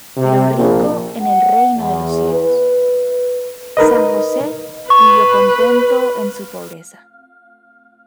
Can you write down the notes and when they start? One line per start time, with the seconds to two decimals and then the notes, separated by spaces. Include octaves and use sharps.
0.17 C3
0.57 A#1
1.22 F#5
1.74 E2
2.32 B4
3.77 D#4 A#4 B4 D#5
4.90 B4 C#6